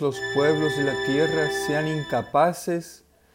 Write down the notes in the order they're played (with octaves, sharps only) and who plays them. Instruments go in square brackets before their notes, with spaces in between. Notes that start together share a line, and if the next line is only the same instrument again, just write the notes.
[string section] A#1 E4 A6 [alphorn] G4